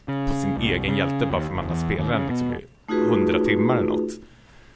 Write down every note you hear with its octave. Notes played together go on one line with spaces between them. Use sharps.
C#3
C2
C#3
D#2
F#1
E2
D#2
C#3
B2
A3 D#4 F4 F#4 G#4 B4